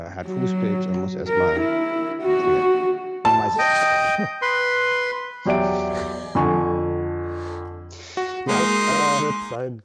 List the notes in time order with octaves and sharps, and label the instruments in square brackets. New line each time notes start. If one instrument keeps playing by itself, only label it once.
[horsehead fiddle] F#3
A#4
E4
F#4
[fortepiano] A5
[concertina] D#5 G5
B4 C6
[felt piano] E2 F#3 G4 D5 E5 D7
F2 D3 G#5 C#6
[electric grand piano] F#4
[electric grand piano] G#3 A#3 [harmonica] D#4 C6